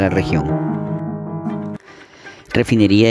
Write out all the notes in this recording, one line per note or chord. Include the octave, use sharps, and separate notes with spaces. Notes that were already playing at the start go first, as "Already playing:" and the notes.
Already playing: B2
D#3
D#2
D#3 E3 D#4
G#2
E3
G#2
E3
G#2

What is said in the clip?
la región. Refinería